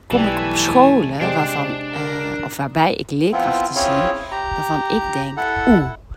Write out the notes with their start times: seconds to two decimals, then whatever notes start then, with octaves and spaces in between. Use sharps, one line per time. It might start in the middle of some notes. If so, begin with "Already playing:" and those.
0.12 B1 E3 G3 A3 G#5
1.21 C3 G#3 C4 D4 C5 D5
1.92 A#4 A#5
3.32 F3 B3 C4 E4 F4
3.76 C4 C#4 E4 F4 G#4 C#5
4.32 G4 A#5
5.37 E4 A4 F#5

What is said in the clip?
kom ik op scholen waarvan, uh, of waarbij ik leerkrachten zie waarvan ik denk, oeh,